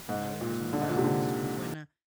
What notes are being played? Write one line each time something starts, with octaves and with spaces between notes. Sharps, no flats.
G#2
A#2
D3
G#2
A#2
C3
D3